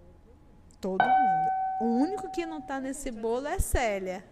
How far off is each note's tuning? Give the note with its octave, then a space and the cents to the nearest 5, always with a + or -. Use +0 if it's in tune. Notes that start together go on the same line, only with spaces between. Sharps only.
F#5 +45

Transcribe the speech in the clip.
Todo mundo. O único que não está nesse bolo é Célia.